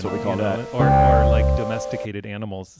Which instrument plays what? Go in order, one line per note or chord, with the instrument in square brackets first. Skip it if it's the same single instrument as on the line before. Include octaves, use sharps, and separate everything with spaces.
[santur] A#3 E5 E6
[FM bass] C#2 [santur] C5 D5 G5